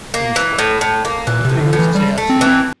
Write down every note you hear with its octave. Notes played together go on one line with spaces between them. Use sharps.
A#3
E3
A2
A2
A#3
A#2 E3
A2 C3
D3
A2
E3
G3 C4
A3
C4
E3
C4